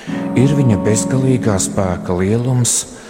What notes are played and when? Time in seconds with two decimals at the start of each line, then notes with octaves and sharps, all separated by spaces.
0.07 E2 G#2 B2 F#3 C#4